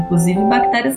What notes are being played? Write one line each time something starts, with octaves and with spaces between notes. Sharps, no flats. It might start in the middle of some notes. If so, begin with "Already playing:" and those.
Already playing: C4 A4
F#3
G3 G4
A4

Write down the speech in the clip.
inclusive bactérias